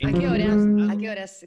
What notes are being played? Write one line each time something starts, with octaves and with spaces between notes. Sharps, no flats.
C#3
F3
F3
G#3
G#3